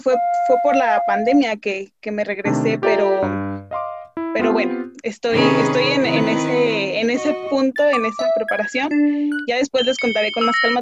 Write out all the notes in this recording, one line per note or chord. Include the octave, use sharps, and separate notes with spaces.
F5
C3 D#3 A3 D4
F4 G4 A4 D5 E5 A#5
G2
D#5 F5 C6 D6
E4
B3 C4 F4 G4
C3 D#3 C4 C#4 G#4 B4
D#3 C4 E4 B4
F#4 D#5
A6
D6
E5
G#6
D4
F#6
G7
C#7
E6
A#6